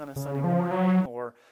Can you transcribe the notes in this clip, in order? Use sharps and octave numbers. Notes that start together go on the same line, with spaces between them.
C#3
F3
F#3